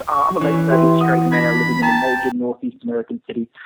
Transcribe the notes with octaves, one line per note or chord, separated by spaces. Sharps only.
C#6
E3 C#4
E4 G4 B4 C6
F#5 D#6
D4 B5 G#6 A#6
G5 A5 A#5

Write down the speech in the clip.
Uh, I'm a late 30s straight male living in a major Northeast American city.